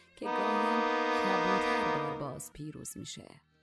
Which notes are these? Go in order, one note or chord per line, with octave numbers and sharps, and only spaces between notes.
A#3 B3 D#4